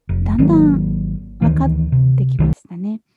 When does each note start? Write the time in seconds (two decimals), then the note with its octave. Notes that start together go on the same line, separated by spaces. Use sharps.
0.09 F1
0.38 G#1 D#3 F#3 A#3
1.42 D2 D#3 E3
1.92 C3
2.39 C2 D#3 E3 A3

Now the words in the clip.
だんだん分かってきましたね。